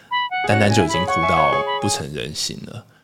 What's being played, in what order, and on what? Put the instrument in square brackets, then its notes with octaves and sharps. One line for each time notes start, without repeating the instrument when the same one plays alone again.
[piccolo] B5
F#5
[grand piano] G#4
[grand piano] C#4 F#4 [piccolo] F#5
[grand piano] C#4 F#4
[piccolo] G#5
[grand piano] E4
[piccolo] B5
[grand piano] G#4 C#5
[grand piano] C#5 F#5 [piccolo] C#6
[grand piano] E5 G#5
C#5 F#5
G#4 C#5
[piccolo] B5
G#5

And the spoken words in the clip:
丹丹就已经哭到不成人形了。